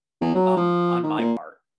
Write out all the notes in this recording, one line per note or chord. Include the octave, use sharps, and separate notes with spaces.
E2
F#3
F3
D#3
A#2